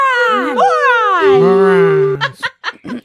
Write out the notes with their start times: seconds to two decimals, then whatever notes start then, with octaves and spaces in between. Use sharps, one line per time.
0.16 B4
1.20 G4